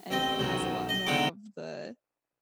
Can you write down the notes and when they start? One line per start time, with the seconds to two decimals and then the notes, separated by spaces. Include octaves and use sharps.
0.10 A1 C4 D#5
0.39 B1 F#2 D#3
0.89 D#5
1.06 D3 D#3 G#3 B3 A#5 D6